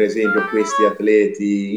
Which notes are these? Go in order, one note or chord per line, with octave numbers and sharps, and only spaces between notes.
F5
G4
A4
E4
C#5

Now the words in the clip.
esempio questi atleti